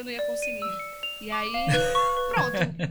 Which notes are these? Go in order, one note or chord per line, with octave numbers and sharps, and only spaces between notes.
D5
D#7
E6
C#7
F7
D6
F5
B4
C#6
B4
G#6